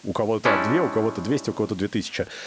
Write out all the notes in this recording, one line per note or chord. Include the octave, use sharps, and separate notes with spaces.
G3 G#3 C#4 D4 E4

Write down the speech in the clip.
у кого-то 2, у кого-то 200, у кого-то 2000,